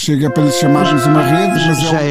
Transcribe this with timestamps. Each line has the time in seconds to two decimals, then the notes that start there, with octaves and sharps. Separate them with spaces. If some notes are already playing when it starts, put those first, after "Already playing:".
0.25 F4 C5
0.83 E5
1.18 E5 G#5